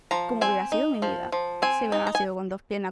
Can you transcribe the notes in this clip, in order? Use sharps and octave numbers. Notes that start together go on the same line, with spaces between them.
F3 A#5
C4 G#5
D#4
F3
F3
C4 G#5
D#4
A#5
G#5